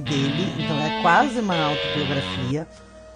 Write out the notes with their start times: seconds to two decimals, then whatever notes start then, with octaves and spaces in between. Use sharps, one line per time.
0.06 A#2 D#3
0.60 A3
1.52 A#4 C#5
1.96 F#2